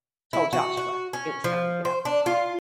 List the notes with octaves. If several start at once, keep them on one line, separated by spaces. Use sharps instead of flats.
E4
F#4
F#4
C#4
F3
C5
D4
F4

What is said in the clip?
told Joshua it was time to get up.